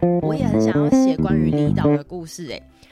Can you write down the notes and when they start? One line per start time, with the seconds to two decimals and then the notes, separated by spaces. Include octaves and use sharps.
0.02 F3
0.23 D#3
0.40 F#1
0.54 A2
0.75 D3
0.92 C4
1.18 D#2
1.30 D#2
1.53 D3
1.67 G1
1.85 D3